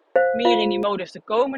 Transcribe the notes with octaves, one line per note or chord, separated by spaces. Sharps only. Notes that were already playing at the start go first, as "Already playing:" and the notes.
C5 F5
F4 F5